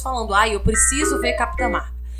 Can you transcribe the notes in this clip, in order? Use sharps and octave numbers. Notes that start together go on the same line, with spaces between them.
E6 G6 A#6 B6
E4 G4 G#4 D#6 F#6
D#5 E5 B6
C6
D4 F4 C5 B6 C#7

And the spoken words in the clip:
falando, ai, eu preciso ver Capitã Marvel.